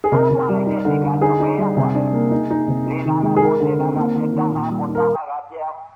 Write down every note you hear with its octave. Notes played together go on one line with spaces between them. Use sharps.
G#4
C3 A#4
C3
G3
D#4
D3
D3
D#4 G#4
D#4
G3
C3
D4
A#3
D#4
D#4
C3
D#4
D#3
G#3
G#4
D#4 A#4
D3
C4
A#3
D#3
D#3
A#2
G3
D#4
A#4